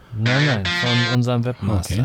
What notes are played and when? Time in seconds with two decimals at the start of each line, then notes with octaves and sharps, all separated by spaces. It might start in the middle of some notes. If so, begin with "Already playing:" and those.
0.26 G#2
0.39 B2
0.66 F3
0.86 F3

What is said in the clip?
Nein, nein, von unserem Webmaster.